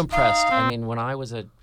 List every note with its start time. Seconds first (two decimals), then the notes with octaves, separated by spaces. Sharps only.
0.12 D#4 F5
0.51 C4